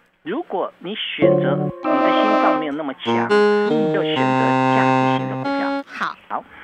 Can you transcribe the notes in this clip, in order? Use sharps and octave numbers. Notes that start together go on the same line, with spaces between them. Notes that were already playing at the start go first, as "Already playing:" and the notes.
D3 F#3 F4 C5 C#5
C4 D#4 D5 E5
A#2
G#3
D#3
C3
C3
C#4